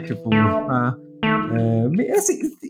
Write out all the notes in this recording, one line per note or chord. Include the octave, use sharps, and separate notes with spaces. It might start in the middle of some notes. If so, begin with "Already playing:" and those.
Already playing: E3
D3 A3
D#3 A3
F3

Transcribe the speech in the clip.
Tipo, ah, é, assim,